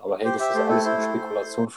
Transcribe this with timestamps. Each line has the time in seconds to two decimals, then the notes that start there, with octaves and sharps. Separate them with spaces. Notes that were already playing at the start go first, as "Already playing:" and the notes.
0.24 G4 C5
0.39 G4 E5
0.54 A3 C5
0.69 E4 A4
0.84 E4 C5
0.99 A3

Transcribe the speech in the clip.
Aber hey, das ist alles nur Spekulation.